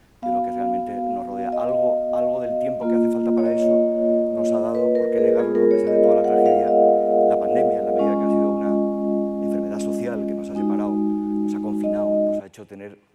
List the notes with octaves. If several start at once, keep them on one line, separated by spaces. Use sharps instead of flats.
B3 F#4 F5
D#5
A#3 F4
C#5
D#5
B4
A#4
G#4
G#3 B3 F4 G#4
A#4
C#5
D#5
F5
F#5
F5
D#5
G#3 C#4 F4
G#3 D#4 F#4
D#5